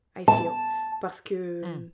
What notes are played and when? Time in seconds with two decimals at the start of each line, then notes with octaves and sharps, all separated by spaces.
0.28 A5